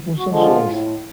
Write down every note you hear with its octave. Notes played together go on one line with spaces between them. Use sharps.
F#4
D3 F3 G#3
F4
A2